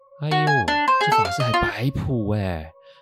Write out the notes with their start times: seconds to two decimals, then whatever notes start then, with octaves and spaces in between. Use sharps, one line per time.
0.31 F#4
0.47 G#5
0.68 D4
0.88 C5
1.01 G#4
1.12 A4
1.25 F5
1.40 D#5
1.54 F4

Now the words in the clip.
哎呦，这法师还摆谱哎，